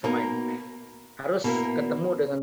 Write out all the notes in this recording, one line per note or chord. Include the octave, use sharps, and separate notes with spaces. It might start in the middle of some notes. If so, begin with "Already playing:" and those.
B2 A#3 D#4 A#4
B2 A#3 E4 A#4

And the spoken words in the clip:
bisa main. Harus ketemu dengan